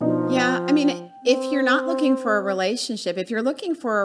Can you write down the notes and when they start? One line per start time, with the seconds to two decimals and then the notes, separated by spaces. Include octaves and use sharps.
0.01 B2 F3 D4 D#4
0.39 G5
1.22 C4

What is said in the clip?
Yeah, I mean, if you're not looking for a relationship, if you're looking for a